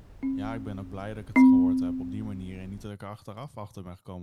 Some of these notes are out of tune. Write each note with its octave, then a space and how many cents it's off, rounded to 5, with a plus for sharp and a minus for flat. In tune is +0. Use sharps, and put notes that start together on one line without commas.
C4 +45
C4 -10